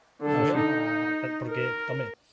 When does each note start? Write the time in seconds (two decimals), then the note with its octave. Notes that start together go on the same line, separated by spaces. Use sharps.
0.21 D3 A4
0.57 D#4
1.50 A#4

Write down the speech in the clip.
Ah, porque, hombre,